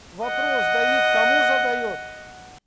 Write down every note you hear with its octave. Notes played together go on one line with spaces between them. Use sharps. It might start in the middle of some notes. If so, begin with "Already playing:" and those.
D#5 F#5